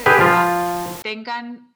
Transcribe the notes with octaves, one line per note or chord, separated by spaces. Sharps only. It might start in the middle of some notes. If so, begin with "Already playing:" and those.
D3 G4 G#4 B4
F3 F4